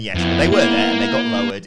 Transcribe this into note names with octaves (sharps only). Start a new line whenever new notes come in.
F2 B3 E4
A#3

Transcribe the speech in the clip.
yes, but they were there and they got lowered.